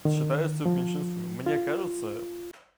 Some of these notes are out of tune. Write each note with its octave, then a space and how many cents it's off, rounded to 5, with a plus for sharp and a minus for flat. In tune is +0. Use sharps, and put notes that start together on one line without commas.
D#3 -35
F3 +15
F4 -10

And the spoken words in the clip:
считается меньшинством. Мне кажется,